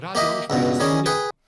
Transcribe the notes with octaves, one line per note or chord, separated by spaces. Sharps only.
A#3 G4 D#5 E5
C#2 G2 B2
D#3 G3 C#4 G#4
G#4 B4 G5